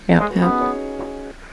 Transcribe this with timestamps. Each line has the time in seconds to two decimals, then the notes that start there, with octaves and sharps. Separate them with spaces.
0.20 G#3 G#4 C#5
0.30 F#4 B4
0.40 B3 C#4 F#4
0.50 D#4 G#4
0.61 G#4 C#5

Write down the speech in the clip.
Ja. ja.